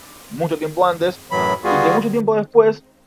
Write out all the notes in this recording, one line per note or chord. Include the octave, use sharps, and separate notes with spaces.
F#2 A2 E3 F#3 B5
G3 B3 F4 F#4 G#4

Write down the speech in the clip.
mucho tiempo antes, y que mucho tiempo después